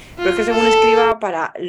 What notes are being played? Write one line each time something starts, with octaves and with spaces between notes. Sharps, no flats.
F4
A4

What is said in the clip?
Pero es que según escriba, para